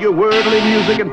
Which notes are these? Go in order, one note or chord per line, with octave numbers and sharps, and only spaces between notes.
A2 C3